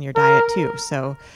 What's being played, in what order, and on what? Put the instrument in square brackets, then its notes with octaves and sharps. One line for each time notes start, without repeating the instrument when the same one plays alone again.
[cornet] A#4